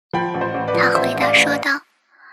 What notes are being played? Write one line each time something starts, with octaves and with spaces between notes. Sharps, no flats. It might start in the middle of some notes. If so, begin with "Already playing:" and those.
F3 G5 B5
A1
C5
A1
B4 D5
F3
A1 C5 E5
A1
D5 F5
A1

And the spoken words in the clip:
他回答说道。